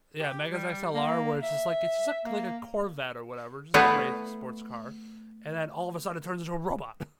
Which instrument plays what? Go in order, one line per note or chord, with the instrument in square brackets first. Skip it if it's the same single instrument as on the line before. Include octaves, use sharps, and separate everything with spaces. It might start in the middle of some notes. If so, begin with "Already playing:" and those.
[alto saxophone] G4
G3
A#3
E5
A#3
[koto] A3 B3 E4 B4 F5